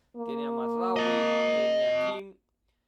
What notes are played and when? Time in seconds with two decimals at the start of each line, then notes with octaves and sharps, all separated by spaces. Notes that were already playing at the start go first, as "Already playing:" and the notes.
0.17 A#3
0.96 D#5 A5